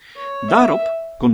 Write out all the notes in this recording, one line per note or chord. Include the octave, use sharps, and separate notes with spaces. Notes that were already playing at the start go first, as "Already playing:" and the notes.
C#5
E5